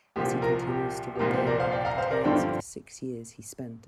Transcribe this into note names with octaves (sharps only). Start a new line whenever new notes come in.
C2 A#2 F3 G4
F4 A#4
G4
G4
C2 A#2 F3 F4 A#4
G4 C5
A#4 D5
C5 F5
D5 G5
F5 A#5
C5 F5
A#4 D5
G2 D3 F3 D5 G5